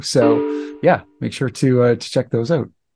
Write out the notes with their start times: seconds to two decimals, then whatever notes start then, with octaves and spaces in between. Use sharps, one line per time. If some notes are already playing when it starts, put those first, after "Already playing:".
0.22 D4 G4 A4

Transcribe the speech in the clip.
So yeah, make sure to uh, to check those out.